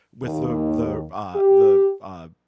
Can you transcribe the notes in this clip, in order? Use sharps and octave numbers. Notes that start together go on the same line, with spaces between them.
D#2
G4